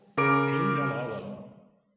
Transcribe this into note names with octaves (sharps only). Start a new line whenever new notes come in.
C#3 A#4 D6 D7